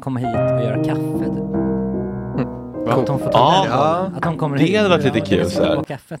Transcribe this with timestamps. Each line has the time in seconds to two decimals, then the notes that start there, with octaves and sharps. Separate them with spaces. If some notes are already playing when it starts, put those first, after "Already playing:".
0.24 F5
0.34 C3 D#5
0.74 D#3
1.14 C2
1.54 C2
1.94 B2
2.34 B3
2.74 D#4 C5
3.01 C5
3.14 B1
3.21 D#5
3.28 D5
3.55 D3
3.95 F3
4.35 C4
4.75 G2
5.15 G2 D5
5.35 C5
5.55 D#3 D5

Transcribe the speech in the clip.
komma hit och göra kaffe typ. Va? Att hon får ta Ja. den. Att hon kommer Det hit. hade varit Ja, lite men kan kul så här.